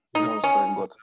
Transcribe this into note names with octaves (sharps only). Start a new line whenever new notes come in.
D#4
C#4